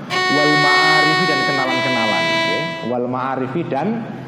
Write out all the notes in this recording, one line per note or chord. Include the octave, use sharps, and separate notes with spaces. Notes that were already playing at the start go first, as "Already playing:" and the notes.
F#4
E4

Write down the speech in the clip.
wal ma'arifi dan kenalan-kenalan okay? wal ma'arifi dan